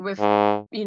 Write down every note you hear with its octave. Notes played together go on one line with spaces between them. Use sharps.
G#2